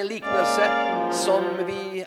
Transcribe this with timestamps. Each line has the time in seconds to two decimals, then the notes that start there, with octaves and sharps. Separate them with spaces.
0.23 G#3 A#3 C#4 D5 F5
0.89 F3 F#3